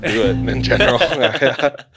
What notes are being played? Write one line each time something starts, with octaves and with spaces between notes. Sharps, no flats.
A#1 C4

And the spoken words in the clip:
don't do it in general.